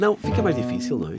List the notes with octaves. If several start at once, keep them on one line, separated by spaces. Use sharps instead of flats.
D3
G2
B2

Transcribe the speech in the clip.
Não, fica mais difícil, não é?